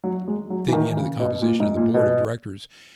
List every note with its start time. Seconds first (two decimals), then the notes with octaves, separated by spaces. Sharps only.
0.04 F#3
0.28 G#3
0.50 F#3
0.68 E3
0.73 D#3
0.97 C#3
1.19 B2
1.42 A#2
1.60 G#2
1.77 A#2
1.94 B2